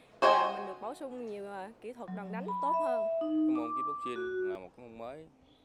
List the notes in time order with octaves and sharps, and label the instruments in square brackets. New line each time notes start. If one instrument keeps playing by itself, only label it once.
[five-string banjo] F#4 C5 D#5 G5 G#5
[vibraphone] F#3
B5
E5
D#4
D6
F#4